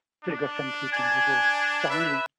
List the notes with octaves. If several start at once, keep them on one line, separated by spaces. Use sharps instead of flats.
D4
D4 G#5
B4 E5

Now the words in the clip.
这个身体顶不住了，嗓音